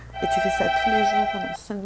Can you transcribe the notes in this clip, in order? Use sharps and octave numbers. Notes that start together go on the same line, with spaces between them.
E5 G5